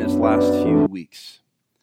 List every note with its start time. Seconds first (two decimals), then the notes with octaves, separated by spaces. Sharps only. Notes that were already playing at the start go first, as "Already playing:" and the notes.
Already playing: F#2 F#3 B3 D4
0.23 B4 D5
0.62 C3 E3 A3 D4